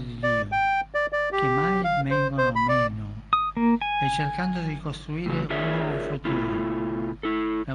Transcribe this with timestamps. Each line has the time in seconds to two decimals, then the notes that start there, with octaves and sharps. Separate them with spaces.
0.23 D5
0.52 G5
0.94 D5
1.12 D5
1.32 G4
1.84 F5
2.11 C5
2.38 C5
2.56 B5
2.69 D5
3.33 D#6
3.57 A#3
3.81 G#5
5.26 A2 C#3 F#3
5.50 F4 G#4 A#4 C#5 D5 E5
6.25 B2 A3 E4 F4
7.23 E4 A4